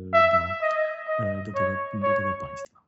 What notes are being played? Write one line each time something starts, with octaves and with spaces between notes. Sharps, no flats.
E5
D#5
D#5
C#5
C#5